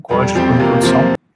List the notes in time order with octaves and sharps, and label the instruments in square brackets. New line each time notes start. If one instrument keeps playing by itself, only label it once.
[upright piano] F2 [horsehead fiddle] G3
[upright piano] F3 C4 G4
[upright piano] C3 [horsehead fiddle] A#3
[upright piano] F3 C4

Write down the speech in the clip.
código de produção,